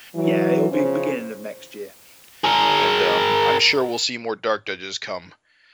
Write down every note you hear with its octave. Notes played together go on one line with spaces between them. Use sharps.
E3 F#3
C#3 F3 C#4 C5
G#4 A#4